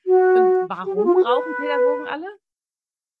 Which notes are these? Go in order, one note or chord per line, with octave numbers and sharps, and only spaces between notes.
F#4
G4
G#4
F4
F#4
B4